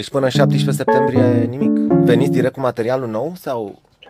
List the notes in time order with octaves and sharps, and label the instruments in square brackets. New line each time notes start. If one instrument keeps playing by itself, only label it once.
[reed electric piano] D3 G#3
A#3 A4 C#5 A5 G#6
A2 B3 C#4 E4
A3 D4
D#3 F3 C#4 F4